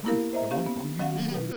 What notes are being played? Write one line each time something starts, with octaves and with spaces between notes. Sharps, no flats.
A#3 B3 E4 G4 A#4 F5
C5 D#5 E5 A#5
A#3 C#4 G4 F5
B3
D#3 F#3 C#4 F5 F#5
B2 B4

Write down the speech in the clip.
Wih, kayak mau dipanggil kok.